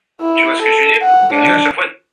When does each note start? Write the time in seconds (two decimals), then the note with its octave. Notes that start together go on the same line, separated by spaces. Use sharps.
0.21 E4
0.62 A4
1.03 F#5
1.34 D4